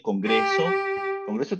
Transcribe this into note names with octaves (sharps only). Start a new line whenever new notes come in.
G4
G4